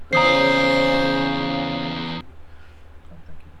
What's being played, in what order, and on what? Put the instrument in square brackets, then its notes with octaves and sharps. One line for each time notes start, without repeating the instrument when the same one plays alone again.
[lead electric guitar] E2 D5 [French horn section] C#3 [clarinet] C5 [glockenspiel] A#5 D#6 C7